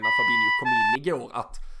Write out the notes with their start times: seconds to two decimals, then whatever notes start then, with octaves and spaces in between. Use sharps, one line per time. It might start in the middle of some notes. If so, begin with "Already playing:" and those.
0.03 B5
0.65 A5